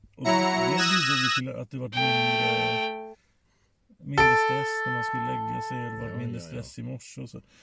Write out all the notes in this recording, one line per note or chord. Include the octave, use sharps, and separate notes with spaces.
F#3 E4 A#5 C#7
D#6 E6 F#6 G#6 A#6 E7
A3 G5
A4 D7